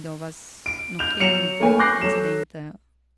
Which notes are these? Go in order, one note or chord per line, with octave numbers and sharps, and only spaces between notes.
D7
G6 F7
F#3 C#7 E7 F7
A3 A#3 B4 C#5 G#5
C#6 D6 F#6 G6 A#6 C7
F#3 A4 E7